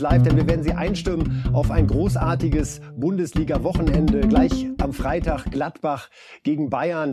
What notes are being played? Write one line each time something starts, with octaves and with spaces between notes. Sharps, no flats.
B2
C3
E3
D3
F3
E3
F3
D3
C3
B2
A2
G2
A2
B2
C3
C3
E3
D3
D3
E3
D3
D3
E3
A3
A3
C4
C4
D4
B3
C4
B3
C4
D4